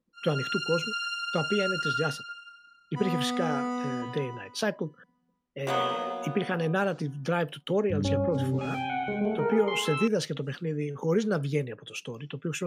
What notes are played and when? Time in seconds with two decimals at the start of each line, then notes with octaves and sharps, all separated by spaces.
0.13 F6
1.22 F6
2.96 B3 B5
5.67 F#3 A#3 B3
7.90 G2
8.05 C#4
8.35 C3
8.61 G#5
8.74 G5
8.90 F#5
9.08 G#3
9.25 A3
9.39 A#4
9.52 G#4
9.68 C6
9.85 E6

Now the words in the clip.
του ανοιχτού κόσμου, τα οποία είναι τρισδιάστατα. Υπήρχε φυσικά ε, day and night cycle, ε, υπήρχαν narrative drive tutorials για πρώτη φορά, το οποίο σε δίδασκε το παιχνίδι χωρίς να βγαίνει από το story, το οποίο ξέρω